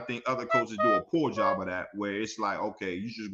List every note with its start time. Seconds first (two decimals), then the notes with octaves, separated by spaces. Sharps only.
0.51 E5
0.79 D#5
1.37 C#5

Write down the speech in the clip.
think other coaches do a poor job of that, where it's like, okay, you're just